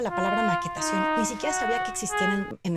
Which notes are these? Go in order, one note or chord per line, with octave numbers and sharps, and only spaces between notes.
F4
D#4
F#4
G#4